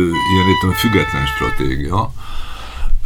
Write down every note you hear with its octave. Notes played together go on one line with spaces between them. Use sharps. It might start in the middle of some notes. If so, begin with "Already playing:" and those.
B5
A4